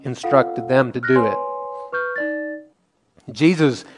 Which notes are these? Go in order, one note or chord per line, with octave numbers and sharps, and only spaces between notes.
F4 A4 F5 F#5
F6 F#6 A#6
B4 C#5 G#5 C6
B4 C#6 F6 G6
D#4 D5 A6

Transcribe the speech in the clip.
instructed them to do it. Jesus